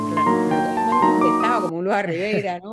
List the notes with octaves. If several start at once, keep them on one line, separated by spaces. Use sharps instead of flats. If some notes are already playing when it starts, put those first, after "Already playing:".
Already playing: A2 A3 D4 C6
C6
F#3 A#3 D#4 A#5
G5
A5
C6
F#3 A#3 D#4 A#5
D6
D#6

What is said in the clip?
Claro. O sea, todavía no habían ni empezado, como Lua Rivera, ¿no?